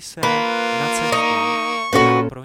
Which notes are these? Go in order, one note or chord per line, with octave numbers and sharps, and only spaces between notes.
A#3 F4 B4
D#4 C#6
A#2 C#4 F#4 A4 B4